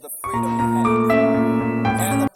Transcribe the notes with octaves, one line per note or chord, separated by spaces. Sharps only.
C#6
A#2 A#5
A#2 A#5
A3 D6
C#4 E5
A#2
A#2
A2 G5
C#4